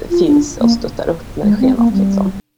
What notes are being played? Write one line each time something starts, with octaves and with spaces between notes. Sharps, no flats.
F4
D4
A#3
G#3
C4
A#3
G3